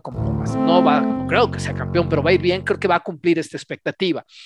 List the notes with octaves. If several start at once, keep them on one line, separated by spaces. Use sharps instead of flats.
A1 D2
A3 C4
F#1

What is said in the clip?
con Pumas. No va, no creo que sea campeón, pero va a ir bien. Creo que va a cumplir esta expectativa.